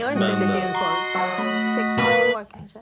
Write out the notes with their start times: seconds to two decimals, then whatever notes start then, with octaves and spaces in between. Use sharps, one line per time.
0.15 G3 F#4 G4 D#5 F#5
0.74 A#5 C6 C#6
1.15 F#3 E6
1.38 A3 B5
1.98 A#3 B4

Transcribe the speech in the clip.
Jag har inte men, suttit i eh, gym på sex år kanske.